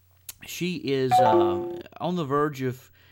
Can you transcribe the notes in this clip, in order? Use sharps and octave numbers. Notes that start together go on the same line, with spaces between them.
F#5
C5
A5
F4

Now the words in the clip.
she is uh, on the verge of